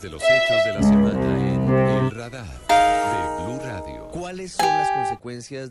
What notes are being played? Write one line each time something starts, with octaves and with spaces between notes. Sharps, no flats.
E5
C#2
C2
C3
D#4 G#4 A#4 F5
G4 G#5